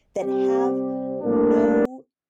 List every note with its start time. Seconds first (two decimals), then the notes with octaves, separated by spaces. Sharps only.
0.21 C3 G3 C4 G4
1.21 A2 G3 A#3 D4